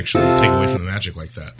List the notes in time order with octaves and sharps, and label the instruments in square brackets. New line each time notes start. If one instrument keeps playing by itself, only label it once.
[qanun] C3 F4 A4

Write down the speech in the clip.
Actually, take away from the magic like that.